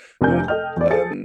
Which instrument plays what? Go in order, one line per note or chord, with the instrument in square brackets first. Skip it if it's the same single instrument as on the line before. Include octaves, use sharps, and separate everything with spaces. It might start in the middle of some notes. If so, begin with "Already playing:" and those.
[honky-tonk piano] F1 C3 D4 A#4 G#5 G6
A4 D#5 G5 F6
E2 D5
G#4 A4 A6 C#7